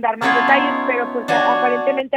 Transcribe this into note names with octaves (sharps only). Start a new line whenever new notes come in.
A3 B3 C#4 E4 F4 C#5
D#4
D4 F#4 C#5 G#5